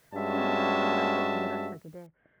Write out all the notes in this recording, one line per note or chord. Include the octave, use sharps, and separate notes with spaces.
G2 G#3 C#4 F#4 E5 A5